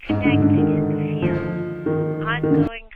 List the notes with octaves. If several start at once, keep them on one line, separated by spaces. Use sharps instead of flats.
G#2
D3
D3
D#3
F3
D#3
D#3
D3